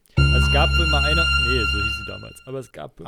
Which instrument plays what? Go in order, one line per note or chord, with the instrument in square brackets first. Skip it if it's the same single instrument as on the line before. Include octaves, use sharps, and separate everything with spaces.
[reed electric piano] C#2 [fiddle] F6